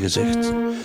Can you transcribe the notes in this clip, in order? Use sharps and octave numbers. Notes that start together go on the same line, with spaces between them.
A#3 A#4